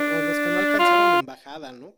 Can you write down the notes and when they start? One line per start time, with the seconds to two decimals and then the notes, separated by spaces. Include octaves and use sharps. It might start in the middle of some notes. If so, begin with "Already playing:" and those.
Already playing: D4
0.79 F4